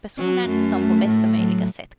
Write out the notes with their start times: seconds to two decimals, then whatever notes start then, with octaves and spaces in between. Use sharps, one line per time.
0.18 F#3
0.47 F#2 A3
0.76 A3
1.05 A2
1.35 F#3